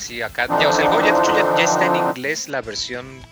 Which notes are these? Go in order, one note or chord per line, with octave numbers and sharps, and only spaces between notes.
D3 E3 F3 C4 D4 D#4